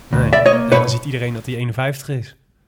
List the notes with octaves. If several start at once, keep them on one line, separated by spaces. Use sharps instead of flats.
D2
B2 D5 E5
C#5 D#5
A#3
B2 B4 C#5